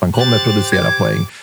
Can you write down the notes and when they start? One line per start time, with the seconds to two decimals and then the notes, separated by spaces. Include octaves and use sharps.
0.14 G4 C5 F#6 A6
0.72 D6 G#6